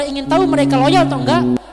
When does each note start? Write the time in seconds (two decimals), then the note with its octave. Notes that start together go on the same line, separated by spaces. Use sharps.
0.27 C#3
1.21 B2